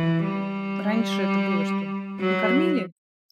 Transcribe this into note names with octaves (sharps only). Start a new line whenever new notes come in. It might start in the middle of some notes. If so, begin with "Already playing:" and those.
Already playing: E3
G3
F#3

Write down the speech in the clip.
раньше это было что? Накормили,